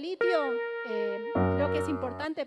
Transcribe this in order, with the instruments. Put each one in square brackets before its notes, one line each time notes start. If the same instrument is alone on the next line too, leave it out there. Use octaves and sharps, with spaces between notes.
[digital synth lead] A#4
[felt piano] F#2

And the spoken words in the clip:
litio, eh, creo que es importante